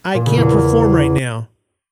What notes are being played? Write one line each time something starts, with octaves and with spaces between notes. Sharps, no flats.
A#2
C#3
E2